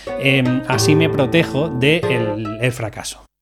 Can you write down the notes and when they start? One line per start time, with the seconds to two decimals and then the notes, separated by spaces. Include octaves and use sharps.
0.07 B3 C#5
0.45 D#4
0.72 E2 A2 G4
2.03 D3 F3 G#4
2.45 E5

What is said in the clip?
em, así me protejo del el fracaso.